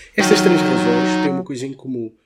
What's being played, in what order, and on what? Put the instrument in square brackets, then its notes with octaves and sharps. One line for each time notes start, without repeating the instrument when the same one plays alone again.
[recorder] F#3 [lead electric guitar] D#4 G5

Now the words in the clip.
Estas três razões têm uma coisa em comum.